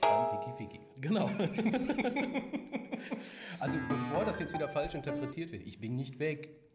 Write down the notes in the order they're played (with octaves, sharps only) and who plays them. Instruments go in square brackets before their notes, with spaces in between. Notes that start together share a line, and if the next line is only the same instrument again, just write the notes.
[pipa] G#4 A#4 E5
[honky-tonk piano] F2
B2
D#2
G6
G5
D4